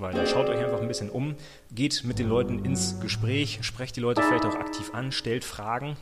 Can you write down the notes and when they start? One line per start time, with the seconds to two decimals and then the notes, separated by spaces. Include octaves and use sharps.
0.13 C4 F#4 G#4 C5 D5
2.12 G1
2.62 F#3
3.08 A2
4.16 D#4 E4 G#4 D5 E5 A5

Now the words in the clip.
weiter. Schaut euch einfach ein bisschen um, geht mit den Leuten ins Gespräch, sprecht die Leute vielleicht auch aktiv an, stellt Fragen,